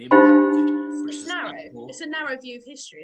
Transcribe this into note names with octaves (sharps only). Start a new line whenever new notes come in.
D4 D#4 G4 C5 F5 B5